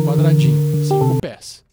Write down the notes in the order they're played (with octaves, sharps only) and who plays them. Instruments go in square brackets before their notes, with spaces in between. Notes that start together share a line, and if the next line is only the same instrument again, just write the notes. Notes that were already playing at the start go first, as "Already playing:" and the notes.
Already playing: [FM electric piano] D3 E3 A#4
D3
D3
D3
G4
C3 A4